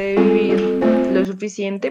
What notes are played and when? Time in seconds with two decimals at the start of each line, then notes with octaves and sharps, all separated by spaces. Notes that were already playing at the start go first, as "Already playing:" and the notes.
0.17 G3 C4 F4 A4
0.49 G3 C4 F4 A4
0.81 A3 C4 F4 C5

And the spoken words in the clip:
de vivir lo suficiente